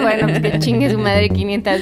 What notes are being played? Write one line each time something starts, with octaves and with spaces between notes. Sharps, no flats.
D#3
D#3
B2
G#2
F#2
F#2